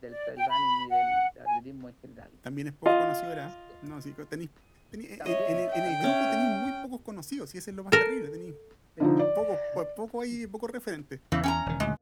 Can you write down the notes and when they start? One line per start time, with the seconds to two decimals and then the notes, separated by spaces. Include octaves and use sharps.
0.09 D5
0.36 G5
0.49 B5
0.90 F#5
1.45 G#5
2.86 F4 D#5
5.26 C#5 D#5 E5
5.71 G5
6.04 C#4 E5
7.92 A4 A#4
9.00 D3 F3 D#4
9.19 D5
11.32 E2 C#3 E3
11.43 C#4 G5 A#5
11.66 E1 D#3
11.80 D2 A#2 C#3 G#3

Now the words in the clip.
del, trail running y del atletismo en general. También es poco conocido, ¿verdad? No, sí, tenéis, en, el, en el grupo tenéis muy pocos conocidos, y ese es lo más terrible, tenéis sí. poco, poco hay, poco referente.